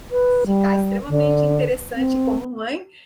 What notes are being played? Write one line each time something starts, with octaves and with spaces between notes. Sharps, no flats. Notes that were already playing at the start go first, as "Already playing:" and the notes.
B4
G3
D3
C4